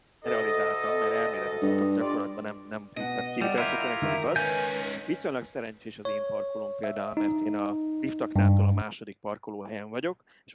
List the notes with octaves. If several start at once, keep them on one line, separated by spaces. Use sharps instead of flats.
D2 A4 D#5
G2
G3 F4 D5
B2 D#5 F#5
G3 D5 F#5 G5 D6
E4 F4 G4 A#4 E5
D#3 E5
G#2 C#4 B4 G#5 G6
C#5
E5
D#4
G2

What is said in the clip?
realizáltam, mert elméletben tudtam, gyakorlatban nem, nem hittem kivitelezhetőnek, pedig az. Viszonylag szerencsés az én parkolóm például, mert én a liftaknától a második parkolóhelyen vagyok, és